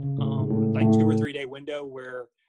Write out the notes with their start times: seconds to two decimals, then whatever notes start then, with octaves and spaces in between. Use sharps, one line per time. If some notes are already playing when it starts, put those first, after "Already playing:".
Already playing: C#3
0.18 A2
0.39 G#2
0.50 A2
0.81 A2